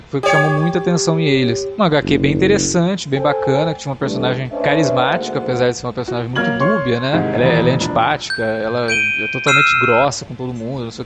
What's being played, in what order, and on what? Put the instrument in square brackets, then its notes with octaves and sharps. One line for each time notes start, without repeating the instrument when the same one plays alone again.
[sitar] G4 C#5
[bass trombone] F#1
[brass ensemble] A4 C5 G5 G#5
E3 G3 A3 D4
C#4 D4 B4 C5 D#5 E5
D2 G#2 A#3 C5 F#5
[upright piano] F#4
F#3 A#3 F6 G#6 F#7
C#5 C6 C#6
C2 G#2 D#3
D#1 E2
E1 F3 D4
[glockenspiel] G6
G6 D7 D#7 G7
E6 F6 G6 C7 D#7 E7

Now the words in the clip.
Que foi o que chamou muita atenção em eles. Um HQ bem interessante, bem bacana, que tinha uma personagem carismática, apesar de ser uma personagem muito dúbia, né? Ela é, ela é antipática, ela é totalmente grossa com todo mundo, não sei o